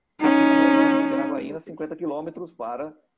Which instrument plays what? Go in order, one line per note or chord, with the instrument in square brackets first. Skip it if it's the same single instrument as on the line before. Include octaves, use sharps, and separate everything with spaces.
[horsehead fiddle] C#4 D#4